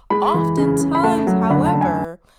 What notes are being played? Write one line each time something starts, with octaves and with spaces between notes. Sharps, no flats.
G#3 B5
E3
C#3
C#3
B5
A3 A5
F#3
D3 B5
A5
D3
G#5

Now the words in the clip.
oftentimes however